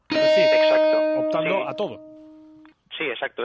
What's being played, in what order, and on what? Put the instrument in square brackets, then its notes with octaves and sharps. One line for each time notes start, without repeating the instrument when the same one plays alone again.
[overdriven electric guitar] D#4 D#5